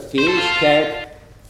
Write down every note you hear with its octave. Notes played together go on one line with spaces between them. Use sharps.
C5
A4
F4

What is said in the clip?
Fähigkeit,